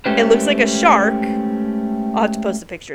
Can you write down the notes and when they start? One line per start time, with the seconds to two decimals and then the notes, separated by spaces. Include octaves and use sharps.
0.06 G#3 A3 C#4 G4 B4 C5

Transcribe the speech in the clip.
It looks like a shark. I'll have to post a picture.